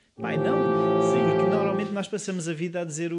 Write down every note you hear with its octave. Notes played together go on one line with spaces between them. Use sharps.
A2 E3 F3 C#4 G4